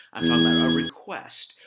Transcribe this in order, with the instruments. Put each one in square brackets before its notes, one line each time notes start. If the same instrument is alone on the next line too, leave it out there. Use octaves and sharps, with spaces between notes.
[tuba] E2 [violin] G#6